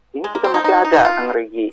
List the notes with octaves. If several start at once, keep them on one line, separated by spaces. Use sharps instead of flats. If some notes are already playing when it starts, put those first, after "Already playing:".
G#3
A#3
C4
D#4
D#4
D#4
F4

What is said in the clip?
ini juga masih ada Kang Regi